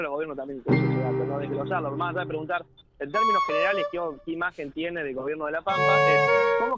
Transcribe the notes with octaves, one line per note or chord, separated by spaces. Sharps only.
C2 D#3 G3 G4 C7
C#6
D5
D3 C#5
A#4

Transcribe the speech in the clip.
el gobierno también tiene ese dato, no desglosarlo, más allá de preguntar en términos generales qué, imagen tiene del gobierno de La Pampa, es cómo